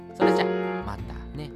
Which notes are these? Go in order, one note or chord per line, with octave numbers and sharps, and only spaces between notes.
F#3 F4 G#4 A#4